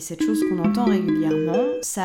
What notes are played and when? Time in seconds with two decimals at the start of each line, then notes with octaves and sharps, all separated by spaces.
0.20 D#4
0.42 F#4
0.64 G#3
0.87 F#4
1.08 D#4
1.31 A#4
1.54 B4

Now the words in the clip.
cette chose qu'on entend régulièrement, ça